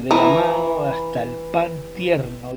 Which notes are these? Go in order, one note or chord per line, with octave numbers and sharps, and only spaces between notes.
E3 E4 A#5